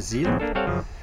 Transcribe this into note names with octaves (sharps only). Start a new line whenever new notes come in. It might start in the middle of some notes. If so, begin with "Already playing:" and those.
E2 G#2 B2 F#3 C4
A#3 D4 A4
G3 C4 A4 C#5 F5 F#5
F#2 C#3 F3